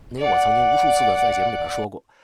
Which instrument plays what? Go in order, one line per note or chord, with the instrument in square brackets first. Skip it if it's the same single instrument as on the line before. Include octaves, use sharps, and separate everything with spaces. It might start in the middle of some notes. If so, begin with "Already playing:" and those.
[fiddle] D5 F#5